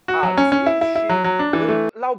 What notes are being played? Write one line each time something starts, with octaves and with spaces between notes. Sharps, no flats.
F#4
F#3
C#4
C#4
E4
E4
E4
F#3
F#3
D4
E3
A3